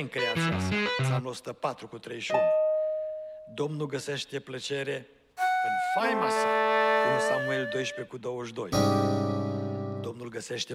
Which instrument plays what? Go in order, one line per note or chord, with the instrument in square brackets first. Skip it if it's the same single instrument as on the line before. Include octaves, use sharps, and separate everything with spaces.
[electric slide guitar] B4
E3
F#2
G#3
B4
C3
[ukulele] D#5 A5
[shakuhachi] F#5
[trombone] A3 [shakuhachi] C4
[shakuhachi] D5
[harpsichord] G#2 C3 G3 C#4 G4 D#5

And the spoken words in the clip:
în creația sa. Psalmul 104 cu 31. Domnul găsește plăcere în faima sa. 1 Samuel 12 cu 22. Domnul găsește